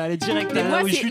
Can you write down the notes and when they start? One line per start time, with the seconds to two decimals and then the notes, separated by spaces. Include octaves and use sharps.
0.22 G4
0.31 D#4
0.40 G4
0.49 C#4
0.59 F4